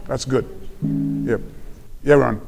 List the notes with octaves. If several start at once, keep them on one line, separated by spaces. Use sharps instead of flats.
D#3 G#3 C#4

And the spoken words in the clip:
That's good. Yep. Yeah, Ron.